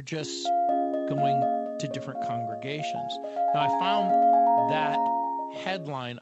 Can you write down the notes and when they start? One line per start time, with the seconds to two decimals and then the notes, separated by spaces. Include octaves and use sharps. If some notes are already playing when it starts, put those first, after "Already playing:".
0.20 C#4 F4 G#4
0.45 F5
0.69 C#4 F4 G#4 D#5
0.94 D#5
1.18 A#3 C#4 G#4 F5
1.42 D#5
1.66 A#3 C#4 G#4 D#5
1.91 C#5
2.06 D#5
2.15 A#3 F4 G#4 F5
2.27 D#5
2.39 C#5
2.52 D#5
2.63 A#3 F4 G#4 C#5
2.79 F5
2.96 G#5
3.12 C#4 G#4 G#5
3.24 D#5
3.36 F5
3.48 G#5
3.60 C#4 G#4 A#5
3.73 G#5
3.85 F5
3.97 D#5
4.10 A#3 C#4 G#4 F5
4.22 F5
4.33 G#5
4.47 A#5
4.58 A#3 C#4 G#4 D#5
4.70 C#5
4.83 F5
4.94 A#5
5.07 C#4 F4 G#4 A#5
5.24 G#5
5.39 D#5
5.56 C#4 F4 G#4 D#5
5.71 C#5